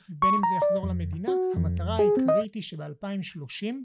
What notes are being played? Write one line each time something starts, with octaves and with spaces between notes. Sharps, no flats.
C#6
A#5
D5
F2
F#4
F2
G#4
C4
D#5